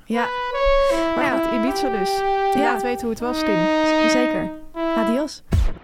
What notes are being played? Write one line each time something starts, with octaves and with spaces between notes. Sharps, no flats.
B4
C#5
E4
E4
G4
D#4
E4